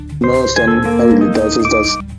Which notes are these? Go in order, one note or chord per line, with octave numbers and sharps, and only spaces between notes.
C5
G#5
A4
A#3
D#4
D6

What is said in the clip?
No están habilitadas estas